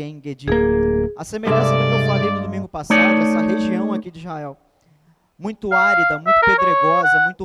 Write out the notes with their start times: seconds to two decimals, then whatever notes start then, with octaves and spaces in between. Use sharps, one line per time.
0.48 D1 A#3 G#4
1.47 G2 C3 G#3 A#3 A4 D5 E5
2.90 A3 D#4 C#5 D5
5.72 F5
6.27 E5
6.42 A#4
6.58 C#5
7.03 F#5